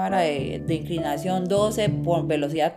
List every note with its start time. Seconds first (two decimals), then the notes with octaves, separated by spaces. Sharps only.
0.09 B3 D5
0.38 D2
0.68 D3
0.97 E4 E5
1.28 B3
1.57 D2
1.87 D3
2.16 E4